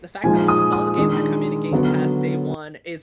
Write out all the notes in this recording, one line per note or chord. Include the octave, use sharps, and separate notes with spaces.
A#2 F3 G#3 D#4 G#5
D#6
D#6
D#3 G#3 D4
D3 F#3 B3